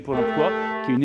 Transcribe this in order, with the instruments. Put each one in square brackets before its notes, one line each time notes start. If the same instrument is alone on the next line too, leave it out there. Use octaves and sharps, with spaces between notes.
[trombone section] A3 [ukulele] G4 A#4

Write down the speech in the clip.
Pôle emploi, qui est une